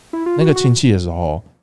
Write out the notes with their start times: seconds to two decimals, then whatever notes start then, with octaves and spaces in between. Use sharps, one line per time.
0.13 E4
0.26 F4
0.41 F#4
0.56 F#4